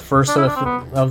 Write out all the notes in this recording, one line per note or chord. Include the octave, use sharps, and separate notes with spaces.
D4
E4
D4
C4
B3